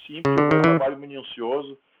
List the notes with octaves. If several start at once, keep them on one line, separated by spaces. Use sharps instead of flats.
C#3
D3
D#3
E3